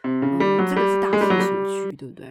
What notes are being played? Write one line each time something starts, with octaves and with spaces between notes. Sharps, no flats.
C3
C#3
G3
F#3
G3
G#3
G3
F#3
G3